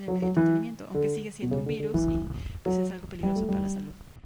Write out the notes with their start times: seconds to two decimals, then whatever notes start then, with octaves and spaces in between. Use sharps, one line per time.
0.08 F#3
0.22 F#3
0.37 E3
0.94 D3
1.42 B2
1.51 C#3
1.66 D3
1.80 D3
1.94 E3
2.66 F#3
3.23 G3
3.36 A3
3.49 G3